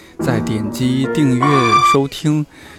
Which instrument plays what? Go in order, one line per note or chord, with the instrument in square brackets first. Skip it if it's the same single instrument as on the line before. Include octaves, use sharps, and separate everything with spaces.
[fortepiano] D#2 E3
A#2
F4 A#4
[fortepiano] F4 F#5 C#6 [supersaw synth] D6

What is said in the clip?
再点击订阅收听，